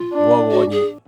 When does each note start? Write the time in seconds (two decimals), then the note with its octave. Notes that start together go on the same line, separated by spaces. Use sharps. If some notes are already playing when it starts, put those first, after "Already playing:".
Already playing: F4
0.13 D4
0.51 F#4
0.71 G#4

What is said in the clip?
ゴワゴワに